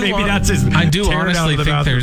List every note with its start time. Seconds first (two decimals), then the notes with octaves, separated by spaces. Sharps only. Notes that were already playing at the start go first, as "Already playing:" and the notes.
0.14 F#2 D#3 G3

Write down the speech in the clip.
Maybe hon- that's his. I do honestly think bathroom.